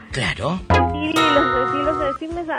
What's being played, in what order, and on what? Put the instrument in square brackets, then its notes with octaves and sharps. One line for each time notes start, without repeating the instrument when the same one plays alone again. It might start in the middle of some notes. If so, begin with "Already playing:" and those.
[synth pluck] F2 G#4 [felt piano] F5 B5
[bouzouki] B2 F#4 A#4 [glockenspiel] D#6 E6 C7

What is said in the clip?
Claro. Y sí, los, sí, los, sí, me,